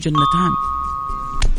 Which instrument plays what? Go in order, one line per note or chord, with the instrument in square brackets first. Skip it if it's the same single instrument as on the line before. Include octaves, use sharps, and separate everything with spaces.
[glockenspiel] C#6 D#6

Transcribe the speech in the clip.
جنتان.